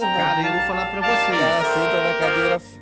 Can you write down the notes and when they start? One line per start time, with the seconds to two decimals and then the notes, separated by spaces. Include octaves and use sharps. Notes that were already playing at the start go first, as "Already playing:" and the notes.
Already playing: D3 G3 C4 G5 A#5
0.42 D3 G3 D4 F5 A5
0.72 F5 A5
1.01 C3 D#3 A#3 D4 F5 A5
1.32 A#4 D5
1.61 D3 A3 C4 G4 A#4
2.20 A#2 F3 A#3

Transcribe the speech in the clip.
Cara, eu vou falar pra vocês. O cara senta na cadeira,